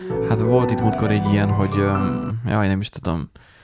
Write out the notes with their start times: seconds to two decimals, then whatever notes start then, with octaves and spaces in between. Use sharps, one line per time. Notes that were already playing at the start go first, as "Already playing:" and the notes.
Already playing: F#3
0.10 A1 A4
0.33 F#3
0.45 B4
0.56 B3 A5
0.71 G5
0.79 F#1 F#5
0.91 E5
1.02 E3 D5
1.25 G3 B5
1.49 C2 C6
1.72 G3 D6
1.87 D6
1.95 B3 E6